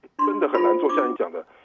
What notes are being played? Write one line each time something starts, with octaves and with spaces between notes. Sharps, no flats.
D4 C6
F4 A4 C5 B5
D4 D6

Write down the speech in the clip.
真的很难做，像你讲的。